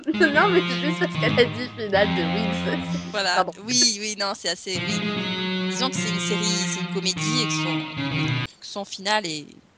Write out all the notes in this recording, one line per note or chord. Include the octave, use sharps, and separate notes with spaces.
G#3
F3
D#3
G#2
F2
F3
G#3
G#3
F#3
F3
D#3
C#3
D#3
B2